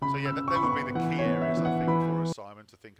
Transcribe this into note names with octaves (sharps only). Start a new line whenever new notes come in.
C#3 B5
E6
C#3
C#6
B5
B3 C#6
B5
E3 F#5
C#5
B3
E5
E3
F#5
E3 B5